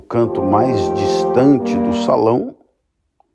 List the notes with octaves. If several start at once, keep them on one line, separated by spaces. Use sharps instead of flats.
D#2 F3 A3 G4
G2 A#3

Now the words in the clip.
canto mais distante do salão,